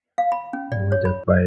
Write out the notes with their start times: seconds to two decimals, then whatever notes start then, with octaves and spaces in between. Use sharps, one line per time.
0.18 F5
0.32 B5
0.53 C#4
0.72 D5
0.92 C#5
1.05 B5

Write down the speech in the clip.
ว่าจะไป